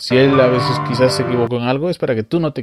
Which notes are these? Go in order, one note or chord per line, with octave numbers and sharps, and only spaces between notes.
G2
D3
D6
G2
C#6
D3 B5
G2 C6
D3 B5
G2
F3